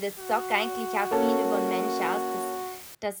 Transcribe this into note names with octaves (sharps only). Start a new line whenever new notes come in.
F#4
A#3 C#4 A4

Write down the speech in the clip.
das sagt eigentlich auch viel über den Menschen aus, dass, dass